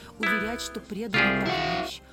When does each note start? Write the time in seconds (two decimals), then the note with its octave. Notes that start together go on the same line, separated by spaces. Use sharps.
0.23 B3 E4
1.14 C2 F4 G4 G#4
1.46 E4 F#4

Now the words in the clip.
Уверять, что преданный товарищ.